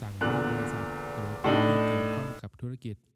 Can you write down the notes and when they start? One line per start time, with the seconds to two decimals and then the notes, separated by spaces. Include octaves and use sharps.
0.21 E2 A#2 D3 F#6
1.44 A2 D4 D#4